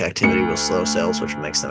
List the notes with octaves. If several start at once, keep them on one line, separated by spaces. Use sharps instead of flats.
D2 C#7